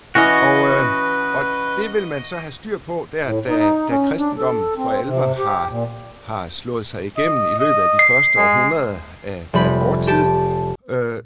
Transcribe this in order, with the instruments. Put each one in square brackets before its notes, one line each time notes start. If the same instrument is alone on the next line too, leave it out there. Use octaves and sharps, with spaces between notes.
[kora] E3 C#4 [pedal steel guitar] F#4 D#5 [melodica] B4
[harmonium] A2
D#4
C#4
D4
A4
C4
C3
G4
A#2
[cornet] D#5
D#5
[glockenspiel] C7
[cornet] G#3
[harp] F1 G3 B5
G4 A5 D7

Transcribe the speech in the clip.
Og, øh, og det vil man så have styr på, der da, da kristendommen for alvor har, har slået sig igennem i løbet af de første århundreder af, af vores tid. Øh,